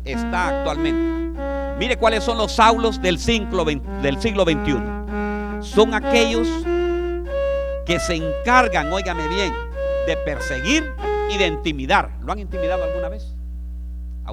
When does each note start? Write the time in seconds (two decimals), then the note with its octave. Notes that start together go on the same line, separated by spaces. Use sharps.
0.12 A#3
0.44 C#4
0.76 E4
1.36 C#4
1.99 C#4
2.61 C4
3.23 A#3
3.86 G3
4.47 G#3
5.09 G#3
5.72 C4
6.03 C#4
6.34 E4
6.64 F4
7.27 C#5
7.89 E5
8.20 C#5
8.50 C#5
8.82 E5
9.13 A#4
9.74 C#5
10.37 C5
11.00 G#4
12.54 C#5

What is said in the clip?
está actualmente. Mire cuáles son los Saulos del siglo, del siglo XXI. Son aquellos que se encargan, óigame bien, de perseguir y de intimidar. ¿Lo han intimidado alguna vez? ¿A